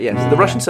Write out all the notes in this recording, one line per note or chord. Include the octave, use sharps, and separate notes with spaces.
B2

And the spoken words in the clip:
Yes, With the a Russian bear.